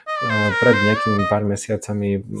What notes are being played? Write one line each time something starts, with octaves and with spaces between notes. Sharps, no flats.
D#5
D5
C5
A#4
C5
D5
D#5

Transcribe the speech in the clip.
E, pred nejakými pár mesiacami